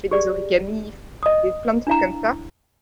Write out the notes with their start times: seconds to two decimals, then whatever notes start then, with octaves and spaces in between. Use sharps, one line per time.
0.11 G4 G#4 D5
1.23 D#5 D#6
1.87 D4 E4 F5 A#5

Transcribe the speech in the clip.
fais des origamis, des, plein de trucs comme ça.